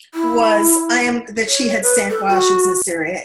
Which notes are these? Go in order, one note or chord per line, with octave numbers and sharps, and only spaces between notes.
E4
C#5
B4
A4
F#4